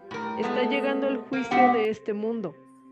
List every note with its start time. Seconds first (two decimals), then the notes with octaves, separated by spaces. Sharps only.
0.11 A2 A#4
0.43 G#3 A3 B3
1.33 A#3
1.51 G#2 B3 G4 E5 F#5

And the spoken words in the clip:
Está llegando el juicio de este mundo.